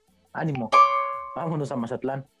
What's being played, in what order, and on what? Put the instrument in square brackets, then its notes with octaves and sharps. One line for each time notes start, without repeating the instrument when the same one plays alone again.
[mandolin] C#5 C6 D6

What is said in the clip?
Ánimo, vámonos a Mazatlán.